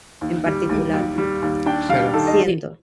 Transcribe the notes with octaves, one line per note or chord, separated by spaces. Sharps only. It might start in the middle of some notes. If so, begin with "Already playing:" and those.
D#2
G3
D#2
D#2
G3
D#2
D4 G5
G3 F5
D#3 A4
D#5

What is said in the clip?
en particular. Siento.